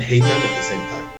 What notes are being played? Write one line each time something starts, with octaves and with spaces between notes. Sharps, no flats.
C4 D4 A4